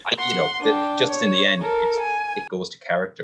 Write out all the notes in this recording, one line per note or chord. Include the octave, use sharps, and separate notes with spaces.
F#5 C6
D4 G5
C#5
A4 A#4
G#5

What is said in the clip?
I, you know, just in the end, it's it goes to character.